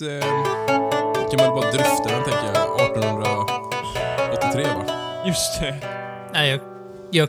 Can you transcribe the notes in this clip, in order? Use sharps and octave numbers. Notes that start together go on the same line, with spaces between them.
A2 E3 A3 A4
G4
C#4
D4
G4
E4
D4
D4
C#4
A2 G3 B3
D4
E4
C#4
A3
B3
B3
B3
B2 F#3 A3 B3
C#4
C#4
D4
E4
B2 G3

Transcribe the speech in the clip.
Eh, vi kan väl bara dryfta den tänker jag, 1883 va? Just det. Nej, jag, jag